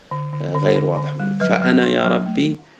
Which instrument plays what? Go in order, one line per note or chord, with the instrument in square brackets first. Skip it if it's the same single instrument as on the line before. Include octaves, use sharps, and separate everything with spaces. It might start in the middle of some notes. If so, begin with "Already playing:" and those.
[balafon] D3
D3
D3
D3
D3
G3
F#3 B4
F#3
D4
F#3
A3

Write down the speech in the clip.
وغير واضح. فأنا يا ربي